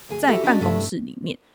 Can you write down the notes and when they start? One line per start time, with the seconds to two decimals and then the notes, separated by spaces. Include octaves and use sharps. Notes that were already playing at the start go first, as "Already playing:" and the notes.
0.09 D2 G#4 G#5
0.27 E4 F#4 G4 A4
0.43 C#4 D4 E4 F#4 D5 D#5
0.60 G2 C3 A3 D4 E4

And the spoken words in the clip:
在办公室里面。